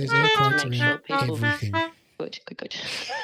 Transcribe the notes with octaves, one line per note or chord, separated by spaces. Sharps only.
A#4
A4
G#4
G4
D4
C#4
D4
E4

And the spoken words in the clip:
There's air quotes around sure people, everything. Good, good, good.